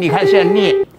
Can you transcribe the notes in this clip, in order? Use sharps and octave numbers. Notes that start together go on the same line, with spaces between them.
G#4
G4
G#4
G4
G#4
G4